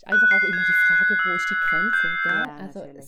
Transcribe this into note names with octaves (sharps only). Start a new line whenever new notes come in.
F#6
C7
G#6
E6
C7
G6
G6